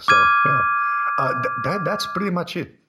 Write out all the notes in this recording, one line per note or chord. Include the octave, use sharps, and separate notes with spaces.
D6 F6 G#6 D#7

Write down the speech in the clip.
So you know, uh, th- that that's pretty much it.